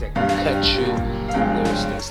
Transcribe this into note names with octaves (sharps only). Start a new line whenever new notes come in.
G2 G3 F5
G5
A#2 G3
F5
G2 F3 G#3 G5
G5